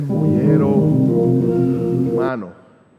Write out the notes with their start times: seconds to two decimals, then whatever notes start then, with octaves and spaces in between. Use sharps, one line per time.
0.09 D#3 G3
0.26 G#2
0.42 D#3 G3
0.58 G#2
0.74 D#3 G3
0.91 C3
1.07 F3 A#3 F4 A#4
1.24 C3
1.40 F3 A#3 F4 A#4
1.56 C3
1.73 F3 A#3 F4 A#4
1.89 C3
2.05 F3 A#3 F4 A#4